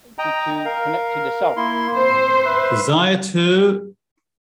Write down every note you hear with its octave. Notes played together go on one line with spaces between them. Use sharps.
D#5 G5 A#5
A#4 F5
A#3 E4 C6
C4 C5
B4 E5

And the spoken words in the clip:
to, to connect to the self. Desire to